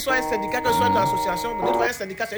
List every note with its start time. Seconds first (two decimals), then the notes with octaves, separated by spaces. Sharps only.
0.09 D#3
0.65 A#4 C#5 F5 G#5
1.62 A#2 F#3 G#4 B5